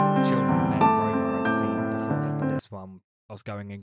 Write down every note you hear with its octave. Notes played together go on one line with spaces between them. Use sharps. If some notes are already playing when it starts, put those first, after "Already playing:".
Already playing: D3 G3 G5 C6
C4
E2
A3 A5 D6
C4
A2 D6 G6
A2
D3
C4